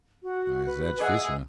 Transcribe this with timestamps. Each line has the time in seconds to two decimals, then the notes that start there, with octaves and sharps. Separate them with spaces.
0.23 F#4
0.66 B4
1.00 G#4 D#5 E5 F#5 G#5